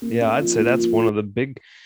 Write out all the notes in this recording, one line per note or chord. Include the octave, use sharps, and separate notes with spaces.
A#3
D#4
F3
A#3
F3